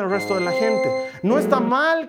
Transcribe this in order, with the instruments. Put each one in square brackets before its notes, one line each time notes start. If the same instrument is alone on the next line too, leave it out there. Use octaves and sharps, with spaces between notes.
[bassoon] G#2 [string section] C7
[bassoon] C4
[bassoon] A2 [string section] F#3 G#3 A#3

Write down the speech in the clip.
el resto de la gente. No está mal